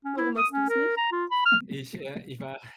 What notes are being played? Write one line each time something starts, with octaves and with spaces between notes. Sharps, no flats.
C#4
E4
D#6
C#4
A#4
A#5
F4
B5
F6